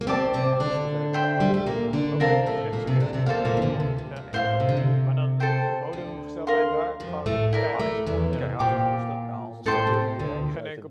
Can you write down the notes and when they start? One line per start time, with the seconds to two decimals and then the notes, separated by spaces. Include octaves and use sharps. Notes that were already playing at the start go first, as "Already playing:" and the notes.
0.01 A#3
0.07 C3 C4 G4 D5 A5 D6
0.34 C3 C4
0.60 D3 D4
1.13 C5 E5 G5 C6
1.40 G3
1.54 A3
1.67 A#2 A#3
1.93 D3 D4
2.20 C3 C4 A#4 F5 A5
2.46 A2 A3
2.73 A#2 A#3
2.87 C3 C4
3.00 D3 D4
3.13 C3 C4
3.26 A#2 A#3 A4 C5 F5
3.45 A#2 A#3
3.57 E3
3.62 D2 D3
3.80 C3
3.98 C3
4.16 A#2
4.33 A2 C5 F5 C6
4.60 C3
4.69 D3
4.77 C3
5.40 A4 C5 G5
5.93 D2 D3
6.47 A#4 F5 C6
7.00 F2 F3
7.26 A2 A3
7.53 E4 A#4 D5
7.80 A2 A3
8.07 E2 E3
8.33 C3
8.59 A#2 G4 C5 G5 D6
9.66 A2 A4 C5 G5 C6
9.87 A#2
9.93 A2
10.19 D2 D3